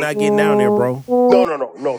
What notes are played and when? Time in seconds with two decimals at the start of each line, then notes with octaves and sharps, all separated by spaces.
0.15 G#3
1.10 B3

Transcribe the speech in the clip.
not getting down there, bro. No, no, no, no.